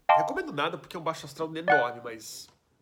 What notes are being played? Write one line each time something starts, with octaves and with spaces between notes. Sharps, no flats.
D#5 F5 G5 A5 C6 D6
D5 F#5 F#6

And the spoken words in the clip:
Recomendo nada porque é um baixo astral enorme, mas